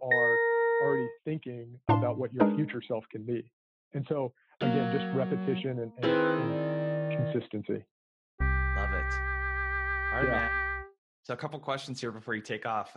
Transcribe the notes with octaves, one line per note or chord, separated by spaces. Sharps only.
A#4 A#6
A2 D4 F5 A5 C6
G#3 D4 D#4 G#4 A#4 B4
F#3 A#3
D#3 C4 E4 G#4 B4
D5
C2 G4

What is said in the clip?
are already thinking about what your future self can be. And so again, just repetition and and, and consistency. Love it. All right, yeah. man. So a couple questions here before you take off.